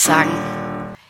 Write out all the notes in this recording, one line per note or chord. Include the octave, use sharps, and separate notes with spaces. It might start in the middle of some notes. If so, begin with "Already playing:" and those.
D#1 D3